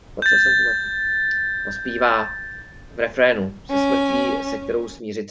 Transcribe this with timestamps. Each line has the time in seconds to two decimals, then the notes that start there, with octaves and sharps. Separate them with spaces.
0.22 G6 A6
3.71 C#4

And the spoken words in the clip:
Spatřil jsem kometu. No, zpívá v refrénu se smrtí, se kterou smířit